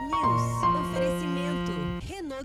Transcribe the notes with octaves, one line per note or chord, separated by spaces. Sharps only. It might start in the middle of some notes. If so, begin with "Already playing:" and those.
Already playing: A#5
C#6
A#2 C6
F3 C6
C5